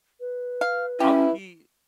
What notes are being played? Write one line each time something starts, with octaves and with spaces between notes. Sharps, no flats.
B4
F5
C#4 E4 G4